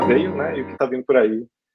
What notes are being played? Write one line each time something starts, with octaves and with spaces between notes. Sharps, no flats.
F#2 D#3 G3 A#3 A#5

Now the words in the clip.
veio, né, e o que está vindo por aí